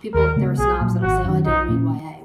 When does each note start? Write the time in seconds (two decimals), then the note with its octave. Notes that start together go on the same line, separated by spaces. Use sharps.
0.14 D#2 A#4
0.36 C#3 G#3 B3
0.58 B1 G#4
0.81 A#2 F#3
1.02 G#1 F#4
1.25 F#2 D#3
1.46 B1 D#4
1.69 A#2 F#3 C#4